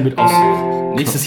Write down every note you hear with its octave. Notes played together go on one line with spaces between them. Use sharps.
F3
F3
C3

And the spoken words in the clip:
mit aufs, also nächstes